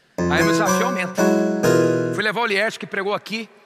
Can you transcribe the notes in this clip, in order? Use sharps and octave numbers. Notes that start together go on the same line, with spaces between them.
F2
E3 G#5 C6
F#3 C5 B5 D6
F#3 G#3 E4 F#4
B2 E3 F4 G#4 A#4